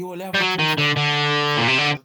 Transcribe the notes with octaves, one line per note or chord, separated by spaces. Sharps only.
G3
F#3
D#3
D3
D3
A#2
C3
D3